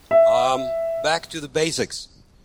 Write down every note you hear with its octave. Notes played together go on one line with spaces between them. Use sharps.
E5